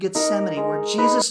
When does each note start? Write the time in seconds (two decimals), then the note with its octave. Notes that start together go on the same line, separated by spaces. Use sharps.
0.15 D#4 A#4
0.57 G#3
0.98 D#4 B4